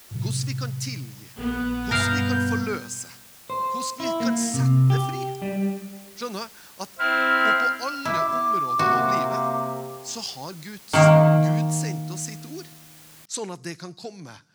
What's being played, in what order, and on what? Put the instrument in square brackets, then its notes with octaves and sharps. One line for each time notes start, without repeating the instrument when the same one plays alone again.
[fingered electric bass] A2 C3 F#3
[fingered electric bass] A#1 [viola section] B3
[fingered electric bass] G2 B2 [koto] A#4 F5 [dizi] G6
[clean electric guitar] C5
E4
A#3
C3
G4
G3
[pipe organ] C4 E4 [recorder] F6
[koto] E4 [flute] D6
[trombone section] C3 A#3 [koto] F#4
[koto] D#3 A#3